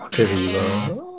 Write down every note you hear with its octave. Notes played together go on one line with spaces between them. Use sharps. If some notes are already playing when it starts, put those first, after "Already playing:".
F3
F#2
F3
G#3
G#2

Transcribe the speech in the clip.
这是一个